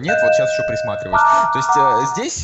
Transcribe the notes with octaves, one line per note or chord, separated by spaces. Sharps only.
D#5 F5 F#6 G6 E7
E5 A5 A#5 D6 F6 F#6
F#5 A#5 D6